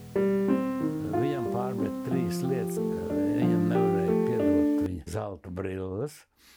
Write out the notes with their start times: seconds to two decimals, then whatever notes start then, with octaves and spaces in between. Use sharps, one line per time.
0.15 G3
0.48 C4
0.80 D#3
1.13 F4
1.46 G3
1.78 C4
2.11 F3
2.44 G4
2.77 A3
3.10 D4
3.42 F3
3.75 G4
4.08 A3
4.39 D4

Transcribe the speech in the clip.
Viņam pārmet trīs lietas. Viņam nevarēja piedot viņa zelta brilles,